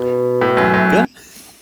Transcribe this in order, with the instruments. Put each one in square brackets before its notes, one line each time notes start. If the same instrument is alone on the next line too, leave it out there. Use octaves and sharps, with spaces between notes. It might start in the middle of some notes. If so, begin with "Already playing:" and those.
Already playing: [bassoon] B2
[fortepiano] A2
F#2
F#2